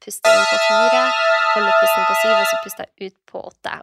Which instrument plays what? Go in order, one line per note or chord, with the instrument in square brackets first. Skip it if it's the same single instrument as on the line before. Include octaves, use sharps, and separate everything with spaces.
[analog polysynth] E5 A5 D#6 F6